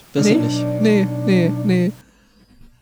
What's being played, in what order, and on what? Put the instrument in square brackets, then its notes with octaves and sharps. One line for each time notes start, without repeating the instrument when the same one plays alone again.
[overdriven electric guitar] B1 [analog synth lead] D4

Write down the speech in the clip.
Besser nee? nicht. Nee, nee, nee.